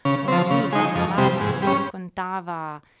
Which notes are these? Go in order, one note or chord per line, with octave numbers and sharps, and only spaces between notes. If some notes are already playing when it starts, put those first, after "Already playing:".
C#3
F3 C4
C#3
G#3 D#4
F2
C3 G3
G#2
G3 C#4